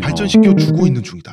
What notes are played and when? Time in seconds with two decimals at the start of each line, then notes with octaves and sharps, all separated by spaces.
0.34 A3
0.45 G3
0.57 D#3
0.68 D#3
0.79 F#3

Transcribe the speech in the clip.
발전시켜 주고 있는 중이다.